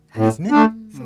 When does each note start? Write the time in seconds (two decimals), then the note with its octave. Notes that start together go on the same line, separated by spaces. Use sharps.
0.17 A2
0.51 A3 D4